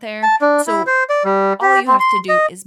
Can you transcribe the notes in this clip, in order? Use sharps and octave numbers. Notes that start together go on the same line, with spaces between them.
A5
D4
E4
C5
D5
G3
G4
C4
C6
D#5